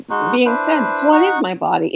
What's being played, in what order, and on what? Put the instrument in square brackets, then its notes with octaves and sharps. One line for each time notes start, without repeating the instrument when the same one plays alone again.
[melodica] G#3 D#4 F#4
D4 E4 B4 C5
D#4 F#4 F#5 C#6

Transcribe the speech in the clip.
being said, what is my body?